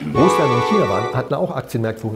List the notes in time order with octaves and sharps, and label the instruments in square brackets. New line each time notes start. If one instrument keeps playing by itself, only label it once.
[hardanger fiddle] D4 A4 [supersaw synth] F#4 D6 B6 [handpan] G#4 B4 [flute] C#6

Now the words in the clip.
Russland und China waren, hatten auch Aktienmärkte.